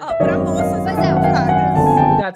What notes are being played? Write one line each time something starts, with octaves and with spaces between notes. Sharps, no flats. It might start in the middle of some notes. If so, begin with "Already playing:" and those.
E5
G#1 F#2 D#3 C#5 D#5
D#5 F5
G#1 F#2 D#3 E5 F#5
F#5
F5 G5
F#5 G#5
G1 F2 D3 A5
G#5
G5 A5